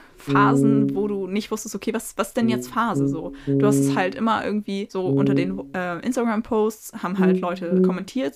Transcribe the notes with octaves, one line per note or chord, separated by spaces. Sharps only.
C#3
B2
C#3
C#3
C#3
F#3
F#3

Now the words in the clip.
Phasen, wo du nicht wusstest, okay, was, was denn jetzt Phase so? Du hast es halt immer irgendwie so unter den äh, Instagram-Posts haben halt Leute kommentiert